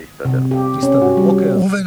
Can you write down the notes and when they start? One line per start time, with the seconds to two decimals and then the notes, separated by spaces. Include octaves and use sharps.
0.25 C3
0.51 G4
0.83 C#4
1.02 F#4
1.17 G3